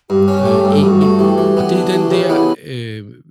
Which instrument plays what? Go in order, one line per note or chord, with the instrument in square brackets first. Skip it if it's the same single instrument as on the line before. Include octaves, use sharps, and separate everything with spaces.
[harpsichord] G2 [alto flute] G4
[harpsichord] C#4
A3
[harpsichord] G2 [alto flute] A4
[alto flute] G4
[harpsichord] G2 [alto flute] F#4
[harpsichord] A3
[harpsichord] E3 [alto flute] G4
[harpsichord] E3
B3
D4
[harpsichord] E3 [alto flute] G4
[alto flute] F#4
[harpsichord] C#3 [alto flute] G4
[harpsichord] B3 [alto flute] E4